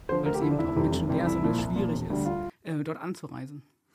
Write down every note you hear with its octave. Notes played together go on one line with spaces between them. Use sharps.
D3 F3 C5
D2 A#4
G4
D3 F3 E4
D4
F1 E4
F2 C3 E3 G3
F1
F2 C3 E3 G3
C2 E4
A#2 F3
C2
A#2 F3
E1
D2 D3 G3
F4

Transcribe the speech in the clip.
weil es eben auch menschenleer ist und es schwierig ist, äh, dort anzureisen.